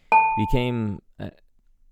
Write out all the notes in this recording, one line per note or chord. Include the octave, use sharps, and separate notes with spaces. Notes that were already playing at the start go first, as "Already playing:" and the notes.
A5